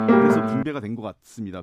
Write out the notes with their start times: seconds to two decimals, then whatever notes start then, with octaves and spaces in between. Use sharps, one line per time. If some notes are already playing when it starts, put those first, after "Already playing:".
Already playing: A2
0.08 G3 A#3
0.30 A2